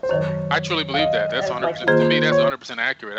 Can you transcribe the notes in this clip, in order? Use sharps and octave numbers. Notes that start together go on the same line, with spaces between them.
C5
F#2 D#3 F#3 C#5
F5
D#5
D#3 A#3 F4 G#4 C5
C#5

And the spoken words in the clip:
So I truly believe that. That's That 100%. two To me, that's 100% accurate.